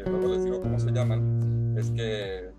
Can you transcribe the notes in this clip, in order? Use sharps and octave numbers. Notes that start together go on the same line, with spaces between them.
F#3
A#2